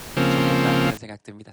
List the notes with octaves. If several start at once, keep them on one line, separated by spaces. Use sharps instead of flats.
C#3 F3 A#3 C4